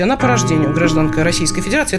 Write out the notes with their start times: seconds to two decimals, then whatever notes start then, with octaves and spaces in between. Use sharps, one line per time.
0.19 B2 G3
0.41 G3
0.63 D#4
0.83 D#4
1.05 A2
1.25 D#4
1.48 G3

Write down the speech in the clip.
Она по рождению гражданка Российской Федерации.